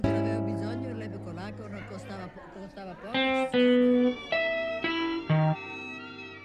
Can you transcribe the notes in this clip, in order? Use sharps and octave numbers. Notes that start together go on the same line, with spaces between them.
G#2 G3 C#4 E4
C4
B3
E5
E4
D#3